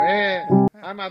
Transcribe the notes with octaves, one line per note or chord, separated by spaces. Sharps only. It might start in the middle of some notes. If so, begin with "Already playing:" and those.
Already playing: G#5
C3 G3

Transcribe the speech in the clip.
Ε, άμα